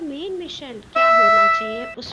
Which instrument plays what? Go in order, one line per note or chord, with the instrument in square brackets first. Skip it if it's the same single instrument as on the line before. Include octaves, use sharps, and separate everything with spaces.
[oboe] E5